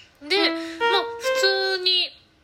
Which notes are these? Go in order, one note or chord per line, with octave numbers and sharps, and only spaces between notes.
E4
A#4
C5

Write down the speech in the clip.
で、まあ普通に